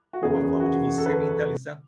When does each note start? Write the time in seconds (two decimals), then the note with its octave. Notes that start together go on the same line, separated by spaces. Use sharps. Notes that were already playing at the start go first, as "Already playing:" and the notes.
0.13 F#4
0.22 F#1 E2 C#3 E3 G#4
0.60 F#4
0.98 A4
1.06 B4
1.13 A4